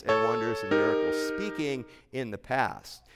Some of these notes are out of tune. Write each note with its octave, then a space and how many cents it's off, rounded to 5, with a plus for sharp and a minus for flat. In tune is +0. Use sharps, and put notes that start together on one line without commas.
A4 +0 C#5 +0
D#4 +0 G4 +20 A#4 +0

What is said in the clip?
and wonders and miracles, speaking in the past.